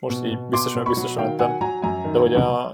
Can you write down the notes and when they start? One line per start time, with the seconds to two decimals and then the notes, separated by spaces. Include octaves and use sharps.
0.10 B2
0.31 B2
0.53 B2 C6 D6
0.75 B2
0.86 B5 C#6
0.97 F#3
1.18 D#3 F5 G5
1.39 F#3 F#5 G#5
1.61 F#3 G#5 A#5
1.82 F#2 G#5 A#5
2.04 D#3
2.26 F#3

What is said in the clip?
most így biztosan, biztosan mentem, de hogy a,